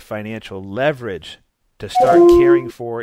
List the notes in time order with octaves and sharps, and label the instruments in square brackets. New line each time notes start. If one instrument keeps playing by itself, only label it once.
[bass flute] F#5
C5
F5
F4